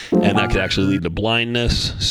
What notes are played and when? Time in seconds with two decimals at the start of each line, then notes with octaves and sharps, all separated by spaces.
0.12 F3 F#3 G#3 A3 G#4 C5
0.33 A#2 F#5 G#5 D6 F6
0.54 F#6 G#6 D#7
0.81 C3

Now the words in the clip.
and that could actually lead to blindness.